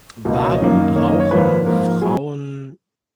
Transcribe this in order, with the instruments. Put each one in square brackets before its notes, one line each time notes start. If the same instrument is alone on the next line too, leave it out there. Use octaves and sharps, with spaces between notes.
[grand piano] C#2 B2 A#3
D#5
C#5
D#5
F#2 D#3 A#3
F#2 D#3 A#3 C#5
D#5
C#5
G#2 F3 A#3 B4
G#2 F3 A#3 A#4
F#3 G#4